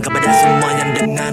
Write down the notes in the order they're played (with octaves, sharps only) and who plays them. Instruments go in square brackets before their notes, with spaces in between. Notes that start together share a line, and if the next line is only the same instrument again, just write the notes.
[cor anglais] E4
[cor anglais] A#4 [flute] G5
[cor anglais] A4
A4
G#4